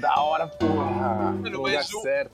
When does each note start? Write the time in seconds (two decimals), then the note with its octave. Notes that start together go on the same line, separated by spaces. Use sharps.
0.16 D5
0.60 G2 F#3 A#3 B3 E4
0.77 F4 B5
1.19 E4 F#4
1.67 G#5